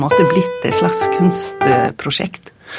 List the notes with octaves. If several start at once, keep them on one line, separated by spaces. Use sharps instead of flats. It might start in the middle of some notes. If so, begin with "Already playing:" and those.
B4
A4
G4
G4
G4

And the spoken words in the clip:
måte blitt et slags kunstprosjekt.